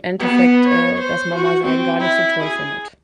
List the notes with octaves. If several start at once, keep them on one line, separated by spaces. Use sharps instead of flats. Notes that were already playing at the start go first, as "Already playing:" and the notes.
B3
C#5
C5
F#4
C4
E4
G#4